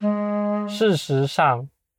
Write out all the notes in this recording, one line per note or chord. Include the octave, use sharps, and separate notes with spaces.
G#3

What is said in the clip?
事实上